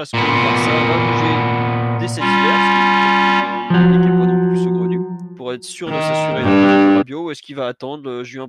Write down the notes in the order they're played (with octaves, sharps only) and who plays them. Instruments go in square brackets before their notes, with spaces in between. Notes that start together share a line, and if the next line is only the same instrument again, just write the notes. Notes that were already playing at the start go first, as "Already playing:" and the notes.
[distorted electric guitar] A#2 B3
[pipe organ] G3 C#4 F4
[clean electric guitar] F3 F#3
[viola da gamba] D#3
G2